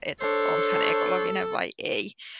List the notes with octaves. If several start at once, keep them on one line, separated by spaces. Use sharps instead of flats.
D4 A4 C5 C#5